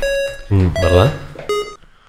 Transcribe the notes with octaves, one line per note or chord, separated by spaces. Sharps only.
C#5
E5
C#5
G#4